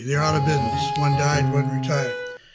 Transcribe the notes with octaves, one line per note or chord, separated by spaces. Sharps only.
A2 G#4
G#2
A2
A2
C#3
C#3
C3
B4